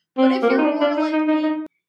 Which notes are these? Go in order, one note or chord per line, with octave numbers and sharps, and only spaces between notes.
C4
A#3
C4
D#4
D4
D4
D#4
D#4
D#4
D#4